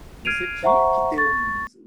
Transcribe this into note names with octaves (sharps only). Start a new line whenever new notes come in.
F6 G#6 C7 D7 D#7 F7
C5 E5 F#5 A#5 C#6
C#6 A6